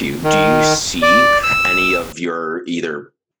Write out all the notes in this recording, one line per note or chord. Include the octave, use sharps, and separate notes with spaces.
D#3
D5
E6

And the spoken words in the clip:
you. Do you see any of your either